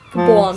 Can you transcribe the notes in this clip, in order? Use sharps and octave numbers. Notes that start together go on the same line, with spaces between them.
F3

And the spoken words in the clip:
geboren.